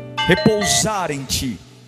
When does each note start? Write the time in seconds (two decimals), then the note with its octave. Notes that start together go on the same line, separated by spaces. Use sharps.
0.18 A5 D6 G6 C7 F#7
0.37 D#5
0.61 D#5 F5 D6 B6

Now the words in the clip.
repousar em ti